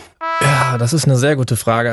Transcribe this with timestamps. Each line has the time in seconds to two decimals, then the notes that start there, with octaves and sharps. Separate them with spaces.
0.22 E4